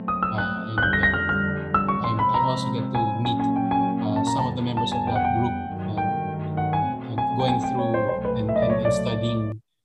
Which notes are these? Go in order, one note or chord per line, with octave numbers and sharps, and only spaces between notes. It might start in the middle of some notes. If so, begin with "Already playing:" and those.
Already playing: A#2 F#3 A3 C4
D#6
E6
F#6
F#6
F2 D3 G3 G6
A#6
A#6
F6
F6
E6
C#6
C3 F3 G#3 C4 C6
B5
A#5
G#5
A#2 F#3 A#3 C#4 G#5
G#5
G5
G#5
A5
A#5
A5
F2 D3 G3 B3
A5
G#5
G5
F#5
G5
G2 D#3 F#3 A3
G5
F#5
G#5
B2 F#3 A3 C4
G#5
G5
G#5
G5
C#5
C5
C2 B2 F#3 A3 C5
B4
E5
D#5
D5
C#5
D5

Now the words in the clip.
uh, and I'm I also get to meet some of the members of that group um, going through and, and, and studying